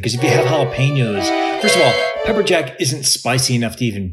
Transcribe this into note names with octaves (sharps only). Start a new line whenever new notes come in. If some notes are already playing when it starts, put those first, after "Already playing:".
F#4 G4 A#4 B4 C#5
D5
E4 G4 D#5 E5 F#5
B4 C#5 E5 F5 G6 C7
A4 D5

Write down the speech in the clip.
Because if you have jalapenos, first of all, pepper jack isn't spicy enough to even